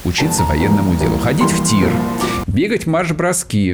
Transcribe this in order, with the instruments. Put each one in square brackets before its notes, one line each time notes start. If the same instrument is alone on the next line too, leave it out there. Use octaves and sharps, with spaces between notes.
[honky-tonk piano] F1 E2 E3 G3 A#3 A5
A#5
F1 E2 E3 G3 A#3
F1 E2 E3 G3 A#3
F1 E2 E3 G3 A#3 C6
C2 A#2 F3 A#3
A#2 F3 A#3 D6